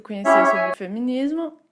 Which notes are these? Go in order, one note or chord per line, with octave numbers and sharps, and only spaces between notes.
C#4 E4 G4 C#5 E5
C#5 E5
G#5